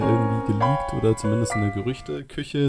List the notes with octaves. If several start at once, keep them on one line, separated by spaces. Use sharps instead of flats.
C4 C#4 A#4 C#5 G#5
C#5 F5 G5 G#5 B5
B4 C#5
F5 D6 B6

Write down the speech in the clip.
irgendwie geleakt oder zumindest in der Gerüchteküche,